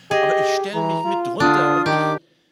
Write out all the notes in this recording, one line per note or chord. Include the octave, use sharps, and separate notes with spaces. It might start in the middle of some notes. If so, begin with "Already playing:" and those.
G4 G#4 D#5
E3 A#5
F4
D3 D4 F4 D#6
D#3 G4 D6